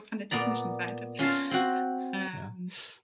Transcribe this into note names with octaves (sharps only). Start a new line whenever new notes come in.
A#2 B3 D5 A#5
C#4 F4 F5 A5
C4 F#4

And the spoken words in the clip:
von der technischen Seite. Ähm, ja.